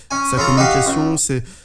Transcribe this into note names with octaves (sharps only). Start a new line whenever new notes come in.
C#4 G#5
C#3 F4 A4 A#5
D#4 F#4 G4 F5
C#2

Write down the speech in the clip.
sa communication, c'est